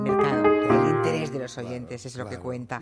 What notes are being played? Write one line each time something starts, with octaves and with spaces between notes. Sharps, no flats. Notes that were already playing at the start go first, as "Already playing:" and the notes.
Already playing: G#3
G4
G#4
D#4
G#4
A#2 G4